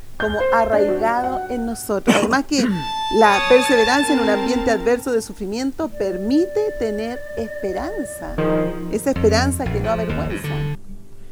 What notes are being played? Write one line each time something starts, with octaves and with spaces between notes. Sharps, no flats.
G6
C5
D4
F#4
F#5
A5
C#5 D#6
A6
C4 A#4
D5
D#3 F3 D#4 G#4
F2
A#1
F3
D#2
G2
D3